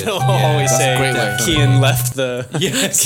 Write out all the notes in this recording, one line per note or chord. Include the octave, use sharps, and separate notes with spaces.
C3 G5
G5
E5
G5
F#5
B2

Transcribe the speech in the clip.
They'll Yeah, always that's say, great way. "Kian left the Yes.